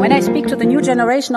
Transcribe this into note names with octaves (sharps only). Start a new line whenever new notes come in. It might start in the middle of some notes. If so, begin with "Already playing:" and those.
Already playing: G3 C4
F3
A#3
A#3
F3
F3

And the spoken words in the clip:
when I speak to the new generation